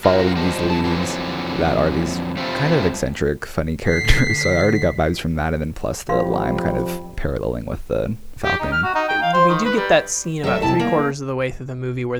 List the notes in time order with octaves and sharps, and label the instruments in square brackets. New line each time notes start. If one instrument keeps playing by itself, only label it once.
[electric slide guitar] F4 F#4 A#4
G3 F4 G4 C5 D#5 A5
F#2 B2 A5
F2 A#2 D3 E3 F#3
G3 A3 C4 F4
[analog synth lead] D3 [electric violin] B6 C7
[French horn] F2 [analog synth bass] F3 [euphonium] G3 [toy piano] F5 C6
[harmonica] G4
D#4
F6
F#4
D#4
G5
F5
C5
D#3
B4
G3
[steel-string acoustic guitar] F#3 A3 A4 E5
C3 E4 A5
A#3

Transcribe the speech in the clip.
following these leads that are these kind of eccentric, funny character. So I already got vibes from that, and then plus the lime kind of paralleling with the Falcon. we do get that scene about three quarters of the way through the movie where